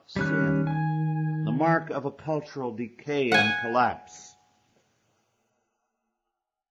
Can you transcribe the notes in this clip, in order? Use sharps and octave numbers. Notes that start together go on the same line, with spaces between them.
D#3 G3 C#4 F#6
G#5
F#5 G#5